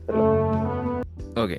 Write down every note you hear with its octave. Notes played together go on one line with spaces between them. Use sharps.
F#1 F#2 C#3 A3
B3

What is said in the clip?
pelota. Ok.